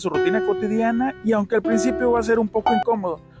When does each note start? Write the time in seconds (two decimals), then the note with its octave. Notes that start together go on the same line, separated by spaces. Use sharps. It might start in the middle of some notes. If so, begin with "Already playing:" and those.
0.14 F#4
1.65 E4
1.71 F#4
2.66 F#5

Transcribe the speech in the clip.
su rutina cotidiana y aunque al principio va a ser un poco incómodo,